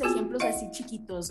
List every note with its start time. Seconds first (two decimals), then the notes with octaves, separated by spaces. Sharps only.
0.03 B3 C4 F4 F#4 G#4
0.40 E4 D#5 F5 F#5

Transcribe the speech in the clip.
ejemplos así chiquitos,